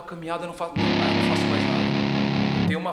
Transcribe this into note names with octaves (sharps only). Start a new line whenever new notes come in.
G#2 F3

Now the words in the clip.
caminhada, não faço. Não, não é, eu não faço mais nada. Eu tenho uma